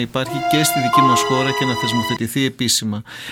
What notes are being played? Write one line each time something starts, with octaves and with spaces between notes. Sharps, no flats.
E4 F4 F5
E4 G#4 B5 C6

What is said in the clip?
υπάρχει και στη δική μας χώρα και να θεσμοθετηθεί επίσημα.